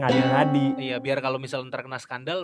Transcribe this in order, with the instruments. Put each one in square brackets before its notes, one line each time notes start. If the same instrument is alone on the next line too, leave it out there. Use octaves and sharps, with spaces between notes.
[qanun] C4 C#4 F#5 B5